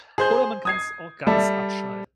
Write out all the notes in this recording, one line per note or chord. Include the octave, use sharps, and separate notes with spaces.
G#4 C5 G6
D#6 G#6 C7
G3 A4 D5 E5